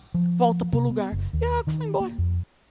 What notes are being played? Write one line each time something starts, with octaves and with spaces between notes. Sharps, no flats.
F3
C3
B3
F#1
D#2
D#3
A#3
F2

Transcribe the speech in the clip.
volta para o lugar. E a água foi embora.